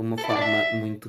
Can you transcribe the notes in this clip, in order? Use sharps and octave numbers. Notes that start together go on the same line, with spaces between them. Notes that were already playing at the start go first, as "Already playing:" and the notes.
A4
E4
D5
D4
E5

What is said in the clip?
uma forma muito